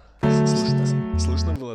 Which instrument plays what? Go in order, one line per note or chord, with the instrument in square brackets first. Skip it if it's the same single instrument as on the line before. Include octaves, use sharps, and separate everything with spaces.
[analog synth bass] D3 [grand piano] F#3 A3
[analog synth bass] C#3
E2